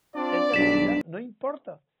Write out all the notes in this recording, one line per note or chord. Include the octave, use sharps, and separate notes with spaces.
C4 D4 F4 D5
B1 G2 D4 B6 E7